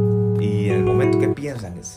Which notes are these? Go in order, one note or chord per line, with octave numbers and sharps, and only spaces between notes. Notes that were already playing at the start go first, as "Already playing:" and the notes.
Already playing: A2 F#3 G#4
F#4
F#4
E4